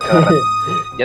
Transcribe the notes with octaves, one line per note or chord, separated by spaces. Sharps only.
D#6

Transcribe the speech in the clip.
cada rato. ya